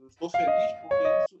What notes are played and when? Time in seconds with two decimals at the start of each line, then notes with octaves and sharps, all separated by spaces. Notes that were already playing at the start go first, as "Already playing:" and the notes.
0.34 F5
0.47 D#5
0.91 C#5
1.05 D#5